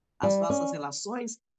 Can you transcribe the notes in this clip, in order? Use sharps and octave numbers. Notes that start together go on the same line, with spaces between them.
G3
C#4